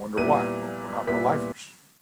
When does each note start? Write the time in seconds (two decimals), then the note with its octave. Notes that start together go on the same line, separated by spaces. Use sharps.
0.17 A#2 G3 B3 E4 D#7
1.07 A#2 G3 B3 E4 B6